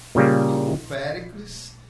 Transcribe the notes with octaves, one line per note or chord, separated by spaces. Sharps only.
A#2 C#3 G3 A#3